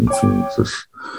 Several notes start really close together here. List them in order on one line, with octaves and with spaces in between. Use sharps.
D6 C#5 G5